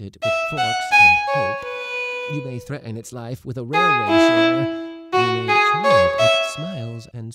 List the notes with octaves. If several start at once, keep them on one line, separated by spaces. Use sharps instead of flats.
E5
F#5
G#5
C#5
B4
G#4
E4
F#4
G#4
C#5
E5